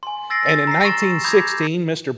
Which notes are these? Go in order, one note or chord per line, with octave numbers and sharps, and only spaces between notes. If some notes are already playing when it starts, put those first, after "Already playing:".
G#5 C6
E6 A6 A#6 C7 D7
A6
A#5 A#6 C7
C6 C#6 A6 E7
B5 D6 D#6 G6 G#6 A#6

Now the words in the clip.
And in 1916, Mr.